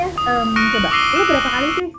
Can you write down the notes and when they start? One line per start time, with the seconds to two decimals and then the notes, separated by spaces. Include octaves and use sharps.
0.18 D#6
0.56 C#6 F6 F#6 A#6 C#7 D7
0.74 F#7
0.91 D6 E6 A#6 C7 D#7 G7
1.16 E6 F#6 E7